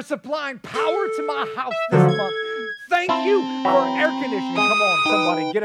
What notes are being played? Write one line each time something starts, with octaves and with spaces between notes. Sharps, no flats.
A4
E5
D3 F3 F#3 A4
G#6
C4 E4 F4 A5
E3 F#3 G5 A#5 B5
G#3 D#6
D#4 B4 G5